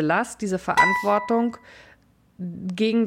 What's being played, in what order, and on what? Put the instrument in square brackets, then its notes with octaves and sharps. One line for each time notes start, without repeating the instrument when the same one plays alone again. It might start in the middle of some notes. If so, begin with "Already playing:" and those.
[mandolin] B5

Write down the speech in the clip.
Last, diese Verantwortung gegen